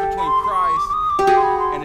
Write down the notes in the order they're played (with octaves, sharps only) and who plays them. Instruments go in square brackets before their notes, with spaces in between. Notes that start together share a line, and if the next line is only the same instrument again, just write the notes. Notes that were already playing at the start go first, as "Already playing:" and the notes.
Already playing: [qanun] G4 A4
[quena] B5
C6
C6
C#6
D6
D6
D#6
D6
[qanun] G4
F#4 G#4
[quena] C6
B5
C6